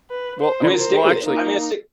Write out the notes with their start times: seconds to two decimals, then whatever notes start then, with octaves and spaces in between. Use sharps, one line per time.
0.10 B4
0.41 C5
0.75 A#4 C5
1.23 A#3 D#4